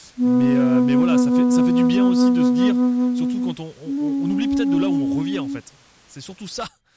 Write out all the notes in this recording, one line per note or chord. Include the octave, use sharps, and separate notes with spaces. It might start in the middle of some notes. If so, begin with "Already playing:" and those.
B3
C#4
D4
C#4